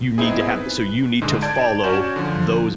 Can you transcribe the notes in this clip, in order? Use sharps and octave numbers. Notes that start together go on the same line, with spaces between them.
B3 C4 D#4 E4 G#4
B4
G#2 D3 G#3
D5 A5 G6 G#6 D7
C#4 F#4 D5 G#5 G6 E7
D3 F3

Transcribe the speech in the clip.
you need to have so you need to follow those